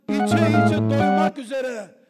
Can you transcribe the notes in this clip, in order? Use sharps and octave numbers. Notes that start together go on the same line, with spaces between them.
G#3
F#5
A2 F5
E5
G#3 F5
A2
G3 F#5